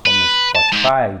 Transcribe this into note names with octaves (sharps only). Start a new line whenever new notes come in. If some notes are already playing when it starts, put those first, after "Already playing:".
B4
A5
G#2